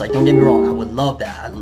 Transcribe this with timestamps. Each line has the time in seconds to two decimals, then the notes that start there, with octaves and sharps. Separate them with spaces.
0.10 G#4
0.20 E4
0.31 G4
0.41 A#3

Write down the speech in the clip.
Like, don't get me wrong, I would would love that.